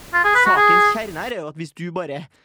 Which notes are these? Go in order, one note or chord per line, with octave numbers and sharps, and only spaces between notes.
F4
G#4
B4
F#4
G#4